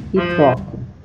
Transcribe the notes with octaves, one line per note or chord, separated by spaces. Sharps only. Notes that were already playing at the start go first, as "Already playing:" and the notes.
F3